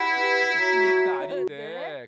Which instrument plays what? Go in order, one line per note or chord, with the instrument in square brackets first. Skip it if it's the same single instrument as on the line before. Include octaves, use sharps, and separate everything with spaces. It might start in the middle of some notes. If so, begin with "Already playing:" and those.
Already playing: [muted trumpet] E4 [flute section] G4 B4 F#5 B5
[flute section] F#4 C#5 E5 A#5
F#4